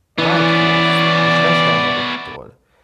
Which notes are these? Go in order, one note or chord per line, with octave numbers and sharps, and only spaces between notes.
E3 B3 C#4 D5